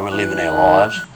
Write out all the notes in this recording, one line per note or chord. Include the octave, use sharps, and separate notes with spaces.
E3 F#6
D#3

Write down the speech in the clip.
we're living our lives,